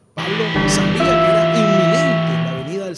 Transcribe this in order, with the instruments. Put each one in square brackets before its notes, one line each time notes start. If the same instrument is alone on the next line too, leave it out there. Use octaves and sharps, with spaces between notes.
[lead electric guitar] E3 G4
[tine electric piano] G1 G2 G3
[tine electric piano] F4 [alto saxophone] E5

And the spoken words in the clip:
Pablo sabía que era inminente la venida del